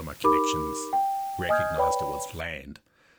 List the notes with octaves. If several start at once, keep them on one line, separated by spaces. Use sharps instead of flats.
D#4 G4 A#4 B5 D6
G5
D#5 G#5 D#6 F6 G6 G#6
B4 C#5 D5 G5 B5